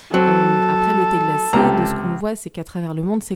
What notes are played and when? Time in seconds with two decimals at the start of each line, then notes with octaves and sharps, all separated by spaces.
0.14 F#3 C4 A4
1.53 C#2 C3 G4 A#5